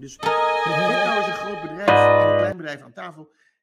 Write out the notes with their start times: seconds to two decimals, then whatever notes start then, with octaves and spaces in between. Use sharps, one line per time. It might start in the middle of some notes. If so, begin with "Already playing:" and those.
0.23 A4 A#4 D#5 G#5
1.88 G#2 F4 B4 D5 D#5